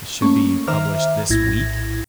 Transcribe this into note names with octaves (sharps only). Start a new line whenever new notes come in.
A3 A#3 C#4 C#6
D#3 C5 E5 A#5 D6 F6
A#1 A2 E4 G#6 A#6